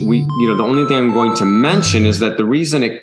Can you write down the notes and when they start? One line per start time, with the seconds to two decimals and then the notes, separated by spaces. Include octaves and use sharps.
0.01 D3
0.30 C6
0.74 E6
1.09 A5
1.28 E6
1.69 E3
1.86 G2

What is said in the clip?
We you know the only thing I'm going to mention is that the reason it